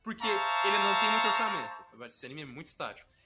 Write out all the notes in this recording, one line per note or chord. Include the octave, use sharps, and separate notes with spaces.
C5 E5 F5 A5 A#5 C#6